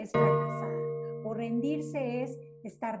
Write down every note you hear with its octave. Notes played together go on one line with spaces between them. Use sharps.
D3 A#3 A#4